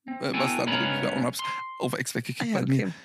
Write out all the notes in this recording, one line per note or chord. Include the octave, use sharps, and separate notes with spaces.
C4
B3 E4 F#4 A4 G5 G#5
G2 G#3 B3 C#4 A#4 B5
C6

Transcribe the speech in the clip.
äh, was dann noch übrig war, und hab's auf Ex Ah weggekriegt, ja, okay.